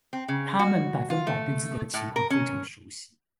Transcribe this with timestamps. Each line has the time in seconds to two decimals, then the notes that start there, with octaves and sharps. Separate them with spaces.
0.13 C4
0.28 C#3
0.59 F#4
1.10 F4
1.27 A3
1.94 A2
2.16 A#4
2.30 C#4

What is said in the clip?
他们百分百对自己的情况非常熟悉。